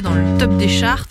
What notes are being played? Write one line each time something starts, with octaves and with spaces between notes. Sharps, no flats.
F#2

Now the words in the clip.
dans le top des charts.